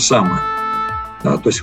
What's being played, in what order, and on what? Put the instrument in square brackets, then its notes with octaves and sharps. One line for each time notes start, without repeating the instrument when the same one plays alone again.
[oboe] A4